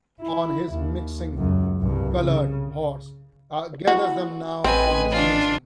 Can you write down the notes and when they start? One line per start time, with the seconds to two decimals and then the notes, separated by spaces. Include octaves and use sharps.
0.22 E4
0.72 D#2
1.34 C#2 F#2
1.81 C2 G2
2.19 C#3
3.87 E4 F#4
4.64 A1 C4 B4 D#5 G#5
5.11 D4 F4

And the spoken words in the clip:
his mixing colored horse. Uh, gathers them now on his mixing.